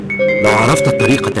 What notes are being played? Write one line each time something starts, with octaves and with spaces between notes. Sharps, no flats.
C#7
C5
C7
G4 C#7
C#5
G4 D#7